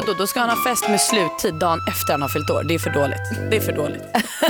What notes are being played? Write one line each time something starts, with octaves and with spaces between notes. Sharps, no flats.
C#5
C#6 D6
G#4 E5 F5 G5
E4 C5 C6
F#2 E6
G2
B4 G5
G1 E5